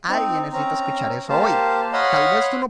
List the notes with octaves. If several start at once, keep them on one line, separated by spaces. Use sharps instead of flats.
C4 D#4
C4 C#4 A#5
A#3 G4 C5 F5 A5
C#5 D#5 F5 F#5 B5 C6
F#6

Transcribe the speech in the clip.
alguien necesita escuchar eso hoy. Tal vez tú no